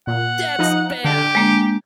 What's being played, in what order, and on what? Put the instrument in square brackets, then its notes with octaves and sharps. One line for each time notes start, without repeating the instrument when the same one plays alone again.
[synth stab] A#2 [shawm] F#5
[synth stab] F3 D#4
[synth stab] D3 [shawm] G4
[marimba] G#3 A#3 D4